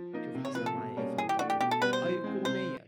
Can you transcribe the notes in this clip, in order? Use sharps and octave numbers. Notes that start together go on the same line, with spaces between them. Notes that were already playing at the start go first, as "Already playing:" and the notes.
Already playing: F3
A#3 D#4
C3
C#5
F3 A#3 B4
A4
B2
G3 A#3 C#4
E3 G#4
G4
A3 D4 F#4
G4
B2 G4
A4
G3 B3 B4
C5
E3
G#3 C4
C3 C5